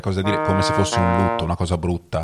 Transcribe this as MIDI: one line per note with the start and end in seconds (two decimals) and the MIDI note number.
0.25 0.86 51
0.92 1.45 46